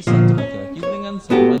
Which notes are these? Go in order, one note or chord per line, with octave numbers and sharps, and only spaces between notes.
D2 A#2 F3
C#4
C#5
B3 F#4 G4 A4